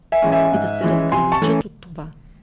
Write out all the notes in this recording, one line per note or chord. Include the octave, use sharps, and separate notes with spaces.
E5 G#5
E3 G#3 C#4
E5 G#5
G#2
E3 G#3 C#4
C3 G#5 C6
A5 C#6
E3 A3 C#4